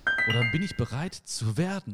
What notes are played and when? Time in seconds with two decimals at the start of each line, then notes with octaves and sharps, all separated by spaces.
0.07 G6
0.18 B6
0.30 F7
0.42 C7